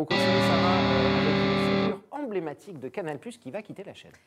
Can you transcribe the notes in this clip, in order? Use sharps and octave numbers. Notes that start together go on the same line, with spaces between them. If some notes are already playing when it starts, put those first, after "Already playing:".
G3 C#4